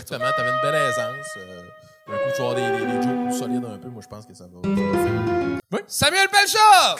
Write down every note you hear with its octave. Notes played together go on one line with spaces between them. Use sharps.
D#5
C#5
G4
B3
G3
B4
F4
A2
F4
C#4